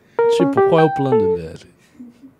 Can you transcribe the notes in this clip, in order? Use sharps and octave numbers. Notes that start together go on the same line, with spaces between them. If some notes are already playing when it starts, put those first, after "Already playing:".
A#4
C#4
G4
G5
A4